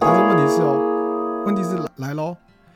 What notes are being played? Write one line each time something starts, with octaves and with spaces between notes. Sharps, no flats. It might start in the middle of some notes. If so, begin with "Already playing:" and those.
A#3 E4 G#4 C#5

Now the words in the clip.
但是问题是哦，问题是来来喽，